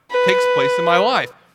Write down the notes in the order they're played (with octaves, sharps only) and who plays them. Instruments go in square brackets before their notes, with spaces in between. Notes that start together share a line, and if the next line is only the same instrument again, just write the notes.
[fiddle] B4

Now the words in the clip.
takes place in my life.